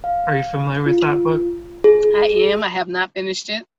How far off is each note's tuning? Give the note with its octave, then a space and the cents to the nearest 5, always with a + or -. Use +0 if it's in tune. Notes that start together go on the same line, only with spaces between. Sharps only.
F5 +5
F4 -15
G#4 +30